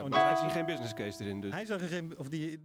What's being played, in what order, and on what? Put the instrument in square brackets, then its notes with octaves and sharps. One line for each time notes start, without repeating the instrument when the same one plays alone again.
[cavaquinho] E4 F#5 C#6 D#6